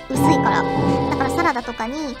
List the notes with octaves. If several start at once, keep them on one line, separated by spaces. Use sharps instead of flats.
F1 F2 C#3
B5
B5
F1 F2 C#3